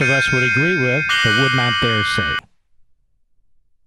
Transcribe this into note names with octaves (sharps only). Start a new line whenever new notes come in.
F6 G6 A6 C7 C#7 D#7
D6 F#6 A#6 C7 F#7 G7